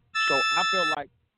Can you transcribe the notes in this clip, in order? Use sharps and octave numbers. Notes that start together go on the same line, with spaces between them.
E6 A6